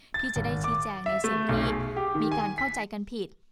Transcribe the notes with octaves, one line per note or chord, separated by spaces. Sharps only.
A6
G#1
D6
E5
A3
B1
G#4
G4
D#3
G#5
B6